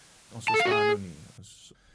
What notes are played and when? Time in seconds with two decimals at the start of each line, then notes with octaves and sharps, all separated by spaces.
0.48 A5
0.54 A4
0.60 F5
0.65 F#4
0.71 G#4